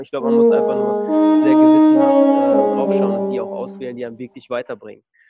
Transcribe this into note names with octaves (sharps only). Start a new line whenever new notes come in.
A#3
G#3
D#4
D#4
C#4
C#4
G#3
G3